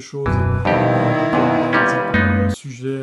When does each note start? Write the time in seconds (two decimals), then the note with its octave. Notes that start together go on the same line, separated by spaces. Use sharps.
0.26 D#1 F#2 B2 E3 B4
0.65 F2 B2 D#3 G3 E4 G4
1.33 F#2 A#2 B3 B4
1.73 A#2 G3 C#4
2.14 F#2 G#3 A#3 B3 D#4